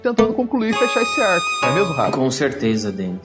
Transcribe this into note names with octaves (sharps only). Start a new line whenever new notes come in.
A3
G#4 C#5 D#6
C#3 G#3 C#5